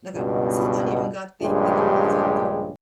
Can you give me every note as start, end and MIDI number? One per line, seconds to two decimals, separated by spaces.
0.15 1.09 37
0.15 1.09 43
0.15 1.09 47
1.41 2.71 34
1.41 2.71 43
1.41 2.71 49
1.41 2.71 56
1.41 2.71 67